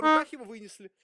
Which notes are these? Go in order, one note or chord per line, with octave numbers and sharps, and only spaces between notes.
D#4